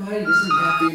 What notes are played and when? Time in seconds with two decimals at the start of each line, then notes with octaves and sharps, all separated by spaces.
0.25 F6
0.51 D#6
0.69 D#6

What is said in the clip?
mind isn't happy